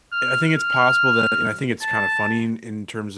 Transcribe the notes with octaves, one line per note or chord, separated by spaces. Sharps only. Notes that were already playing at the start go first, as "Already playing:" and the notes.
F6
F6
A5